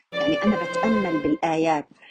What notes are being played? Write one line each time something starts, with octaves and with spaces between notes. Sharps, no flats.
D5
C5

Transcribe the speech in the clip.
يعني أنا بتأمل بالآيات.